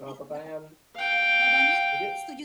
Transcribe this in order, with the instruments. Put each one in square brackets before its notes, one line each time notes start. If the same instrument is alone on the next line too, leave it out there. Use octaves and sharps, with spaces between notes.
[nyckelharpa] F5 G5